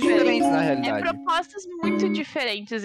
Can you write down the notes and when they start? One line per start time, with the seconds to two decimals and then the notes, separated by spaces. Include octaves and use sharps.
0.02 D4 D#4 F4 C#5
0.40 C#4 F5 G#5
1.83 G#3 D#4 F4 G4 D5 C#7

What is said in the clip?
diferente. diferentes, na É realidade. propostas muito diferentes,